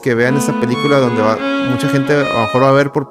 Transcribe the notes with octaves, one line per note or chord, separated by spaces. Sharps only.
A3 B3
D3 C#6
B3 G#4
C#4
C#4
D#5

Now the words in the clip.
que vean esta película donde va, mucha gente a lo mejor va a ver por